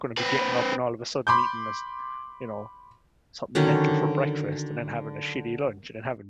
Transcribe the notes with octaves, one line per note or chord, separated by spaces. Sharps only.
C4 B4
B5 C6 D6 G6
D3 D#3 F#3 C#4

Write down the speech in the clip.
going to be getting up and all of a sudden eating this, you know, something mental for breakfast and then having a shitty lunch and then having